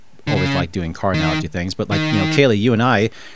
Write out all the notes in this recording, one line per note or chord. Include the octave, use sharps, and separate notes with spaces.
D3
C#3
D#3
D#3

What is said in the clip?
always like doing car analogy things, but like, you know, Caley, you and I,